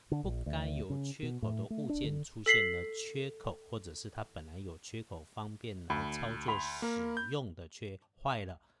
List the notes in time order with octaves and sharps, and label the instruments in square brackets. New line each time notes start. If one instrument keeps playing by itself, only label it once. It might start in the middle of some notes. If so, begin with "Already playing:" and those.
[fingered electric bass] D3
A#1
D2
C#3
B2
A2
A3
D4
D3
[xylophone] A4 B6 C7 F#7
[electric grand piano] D2 [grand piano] B5
[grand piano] B5 C6 F7
[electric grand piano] A#3 A#4
G6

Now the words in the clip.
不该有缺口的物件出现了缺口，或者是它本来有缺口，方便来操作使用的缺坏了，